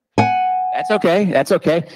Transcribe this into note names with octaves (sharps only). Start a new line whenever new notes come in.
F#5 G#5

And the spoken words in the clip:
That's okay. That's okay.